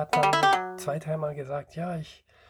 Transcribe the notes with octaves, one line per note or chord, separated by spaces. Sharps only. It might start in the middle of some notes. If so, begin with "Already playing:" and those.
B3
G3
E4
G4
F#3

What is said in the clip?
hat dann zwei, dreimal gesagt, ja, ich,